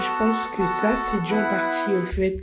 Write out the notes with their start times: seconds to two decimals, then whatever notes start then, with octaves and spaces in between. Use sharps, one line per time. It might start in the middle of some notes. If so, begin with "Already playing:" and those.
Already playing: B3 F#4 A4 F#5 A5
0.58 B3 F#4 A4 F#5 A5
1.29 B3 E4 B4 F#5